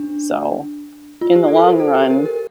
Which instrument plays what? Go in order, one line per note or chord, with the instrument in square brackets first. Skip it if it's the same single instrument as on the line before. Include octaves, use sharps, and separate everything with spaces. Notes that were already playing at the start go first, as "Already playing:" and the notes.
Already playing: [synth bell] D4
F4
G4
A4
C5
A#4
A4
G4
A#4
A#4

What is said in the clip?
So, in the long run,